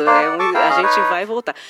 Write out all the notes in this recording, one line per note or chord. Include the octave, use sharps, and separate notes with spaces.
A#3 D4 C5 D5
D5 F#5
A4 A5 C#6 D6
A#3 E4 F5 G5
C#4 G#4 D#5 F5
D#4 B4 C#5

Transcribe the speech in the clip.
É um, a gente vai voltar.